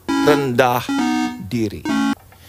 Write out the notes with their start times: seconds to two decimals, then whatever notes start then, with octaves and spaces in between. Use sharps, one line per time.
0.09 C#4 E4
0.89 C#4
0.99 B3 D#4
1.85 D#4
1.89 A3 C#4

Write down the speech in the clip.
rendah diri.